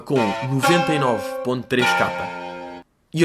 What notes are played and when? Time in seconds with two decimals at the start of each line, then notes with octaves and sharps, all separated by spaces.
0.16 A2
0.63 C4 C5 C#5
1.79 F2 A#4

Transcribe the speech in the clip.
com 99.3k e